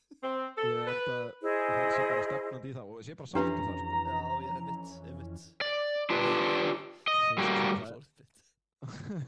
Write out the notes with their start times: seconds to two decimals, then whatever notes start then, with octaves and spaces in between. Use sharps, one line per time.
0.23 C4
0.56 A4
0.87 B4
1.42 E4 G#4 C5 D#5
3.35 F2 E3 C#4 D4 G4 B4 A#5
5.61 D5
6.10 D4 F4 G4 B4 D5
7.08 D#5
7.38 G3 A3 A#3 F#4 D5